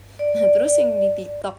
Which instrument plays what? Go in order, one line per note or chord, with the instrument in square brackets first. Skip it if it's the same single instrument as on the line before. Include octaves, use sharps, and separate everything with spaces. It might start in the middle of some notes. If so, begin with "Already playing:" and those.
[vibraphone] D5